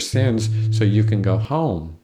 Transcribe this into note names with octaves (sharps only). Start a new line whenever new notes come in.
A2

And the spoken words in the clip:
sins so you can go home